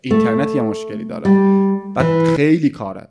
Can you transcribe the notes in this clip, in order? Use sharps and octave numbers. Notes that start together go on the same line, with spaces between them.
A3
G3
E3